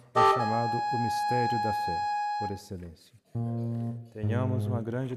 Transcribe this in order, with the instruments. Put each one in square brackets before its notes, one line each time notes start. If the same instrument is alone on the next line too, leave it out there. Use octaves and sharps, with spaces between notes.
[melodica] G4 A4 D#5
G#5
[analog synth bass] A#2
G#2